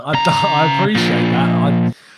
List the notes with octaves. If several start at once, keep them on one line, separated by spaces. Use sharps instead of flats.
C#3 A#5
A#2 F3